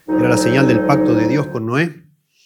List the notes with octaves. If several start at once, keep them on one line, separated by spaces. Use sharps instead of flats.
D2 F3 F#3 D#4